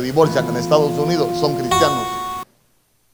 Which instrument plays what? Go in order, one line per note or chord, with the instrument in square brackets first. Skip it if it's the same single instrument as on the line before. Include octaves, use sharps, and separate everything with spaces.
[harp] E3 A3 B3 [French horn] F4
[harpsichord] F#4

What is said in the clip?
divorcian en Estados Unidos son cristianos.